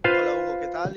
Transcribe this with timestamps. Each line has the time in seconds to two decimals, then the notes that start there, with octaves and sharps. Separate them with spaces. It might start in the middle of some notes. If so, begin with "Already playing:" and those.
0.04 F4 B4 C5 F5